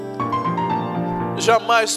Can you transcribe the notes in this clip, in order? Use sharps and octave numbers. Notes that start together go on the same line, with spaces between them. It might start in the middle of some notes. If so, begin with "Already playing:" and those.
A#2 C#6
C6
F3 C6
A#5
A#2 A5
F3
A#2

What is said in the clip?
jamais